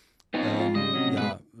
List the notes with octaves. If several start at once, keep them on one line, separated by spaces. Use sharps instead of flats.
F2 B3 C#4 D#4
F4
C#3 G3 G#3 D#5
C3 F#3 C#4
B2 F#3 G#3 B4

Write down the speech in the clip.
ähm, ja